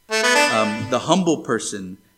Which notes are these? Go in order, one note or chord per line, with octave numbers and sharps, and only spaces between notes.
A3
B3
D4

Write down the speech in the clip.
Um, the humble person